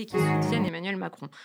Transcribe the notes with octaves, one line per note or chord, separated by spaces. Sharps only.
G#2 D#3 F#3 F#4 G#4